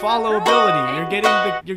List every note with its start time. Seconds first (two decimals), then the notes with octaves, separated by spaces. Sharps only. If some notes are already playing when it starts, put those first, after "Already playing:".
Already playing: F#4 D#5 F#5
0.46 F#4 B4 D#5 F#5
1.24 F#4 B4 D#5 F#5